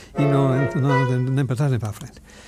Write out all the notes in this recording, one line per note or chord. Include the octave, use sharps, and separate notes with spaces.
C#3 F3 A3 A4
A#4
B4